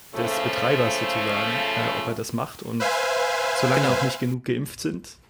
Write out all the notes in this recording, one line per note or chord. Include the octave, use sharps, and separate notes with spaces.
C#3 F3 A3
B4 C5 E5 F5 G#5